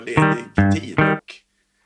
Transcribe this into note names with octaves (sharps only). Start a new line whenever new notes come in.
D#3 G3
G2
D#3 G3